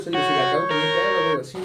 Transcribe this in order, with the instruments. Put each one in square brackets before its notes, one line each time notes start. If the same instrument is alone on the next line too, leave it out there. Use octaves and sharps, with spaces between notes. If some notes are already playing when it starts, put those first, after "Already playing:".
[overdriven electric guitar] F#4 [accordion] C#5 C#6 G6
[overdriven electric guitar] A#4